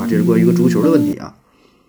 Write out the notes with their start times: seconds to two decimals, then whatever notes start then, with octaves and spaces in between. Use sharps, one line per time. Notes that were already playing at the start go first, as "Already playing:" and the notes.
Already playing: A#3
0.12 F3
0.35 F3
0.59 A#3
0.83 D4